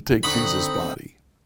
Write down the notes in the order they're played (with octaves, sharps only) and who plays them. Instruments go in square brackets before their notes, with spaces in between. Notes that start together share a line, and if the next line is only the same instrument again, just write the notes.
[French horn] D3 [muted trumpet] C4 [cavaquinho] D#4 C#6 D#6 [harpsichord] F#5 B5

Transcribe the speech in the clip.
take Jesus' body.